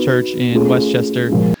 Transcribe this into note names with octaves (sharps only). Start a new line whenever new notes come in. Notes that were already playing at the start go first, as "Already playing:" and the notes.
Already playing: B3 D#4 F#4 B4
A3 C#4 F4 G#4
A#2 F3 G#3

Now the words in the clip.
church in West Chester,